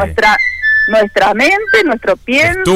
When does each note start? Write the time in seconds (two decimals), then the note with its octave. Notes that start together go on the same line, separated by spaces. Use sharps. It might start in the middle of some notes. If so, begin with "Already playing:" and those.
0.23 C7
0.37 C7
0.42 B6
0.62 A6
1.38 B6
1.67 G6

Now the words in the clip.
Nuestra, nuestra mente, nuestro pienso